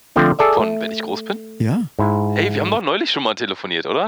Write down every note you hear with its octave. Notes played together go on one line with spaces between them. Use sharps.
D3 F3 A3 C4 D4
G#4 A4 D5 E5
A3
G#2 E4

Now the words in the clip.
Von Wenn ich groß bin? ja, Hey, wir haben doch neulich schon mal telefoniert, oder?